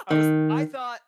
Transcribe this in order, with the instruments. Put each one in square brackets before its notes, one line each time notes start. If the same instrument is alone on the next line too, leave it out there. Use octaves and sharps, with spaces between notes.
[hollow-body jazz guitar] D#3